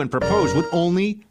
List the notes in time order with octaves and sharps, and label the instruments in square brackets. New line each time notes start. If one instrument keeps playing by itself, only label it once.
[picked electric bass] F1 F#2 C#3 [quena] A#4 [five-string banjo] D5 [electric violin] A#5 F6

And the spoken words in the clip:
and propose, would only